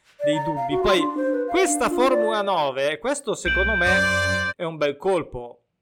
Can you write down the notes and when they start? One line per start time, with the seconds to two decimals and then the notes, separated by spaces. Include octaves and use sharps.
0.20 D5
0.35 A#5
0.56 F5
0.71 F#4
0.83 C6
0.97 D4
1.17 C5
1.32 B4
1.48 F5
1.67 D4
1.90 F4
2.10 D5
3.46 B1 G6 D7 F#7
3.86 F#2 C5 D5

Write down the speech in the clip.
dei dubbi. Poi, questa Formula 9, questo secondo me è un bel colpo,